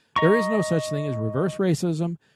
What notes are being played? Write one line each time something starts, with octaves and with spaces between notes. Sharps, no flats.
D#5 A#5 C#6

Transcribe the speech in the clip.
There is no such thing as reverse racism.